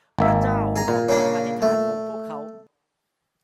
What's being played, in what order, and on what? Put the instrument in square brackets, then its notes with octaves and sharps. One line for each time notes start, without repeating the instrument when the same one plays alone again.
[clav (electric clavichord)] G#1 A#3 E5
[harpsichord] G#4 A#5
[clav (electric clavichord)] A#2
[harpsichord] C#3 A#3 D4
A3